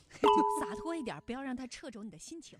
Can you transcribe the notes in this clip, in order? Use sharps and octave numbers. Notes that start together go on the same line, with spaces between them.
G#4 A5 B5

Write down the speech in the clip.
洒脱一点，不要让它掣肘你的心情。